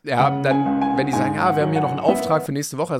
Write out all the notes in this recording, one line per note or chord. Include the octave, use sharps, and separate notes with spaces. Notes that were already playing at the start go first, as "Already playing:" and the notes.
C#3 F#5
G#5
C#2
G#5
G#2 G#5
F#5
F#3
F#5
B3 E5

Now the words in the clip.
Ja, dann, wenn die sagen, ja, wir haben hier noch einen Auftrag für nächste Woche,